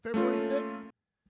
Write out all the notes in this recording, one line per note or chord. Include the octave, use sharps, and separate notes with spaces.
A3 A#3 C#4 F4 A4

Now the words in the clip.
February sixth.